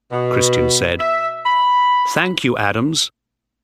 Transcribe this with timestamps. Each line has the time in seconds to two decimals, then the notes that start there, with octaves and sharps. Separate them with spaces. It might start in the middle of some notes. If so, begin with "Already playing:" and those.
0.11 B2
1.00 E5
1.45 B5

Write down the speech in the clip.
Christian said. Thank you, Adams.